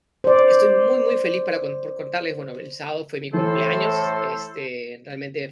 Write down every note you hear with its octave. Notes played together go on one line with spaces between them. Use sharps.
C5 D5
A2 E3 A4 C5